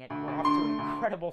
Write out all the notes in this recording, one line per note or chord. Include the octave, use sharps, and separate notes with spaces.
D2
D2
D3 C6
A3
D2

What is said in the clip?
it. We're off to an incredible